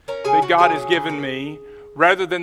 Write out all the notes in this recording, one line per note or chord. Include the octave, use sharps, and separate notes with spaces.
C#4 A#4 A#5
C#3 G#4 G#5
C#3 F#4 F#5
F#3 G#4 G#5
C#4
C#3
A#3